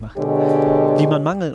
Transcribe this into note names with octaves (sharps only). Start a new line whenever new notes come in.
B2 D3 G#3 G4 C#5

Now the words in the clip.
macht. Wie man Mangel-